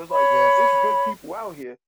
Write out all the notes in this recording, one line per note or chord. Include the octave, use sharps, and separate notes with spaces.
C#5 B5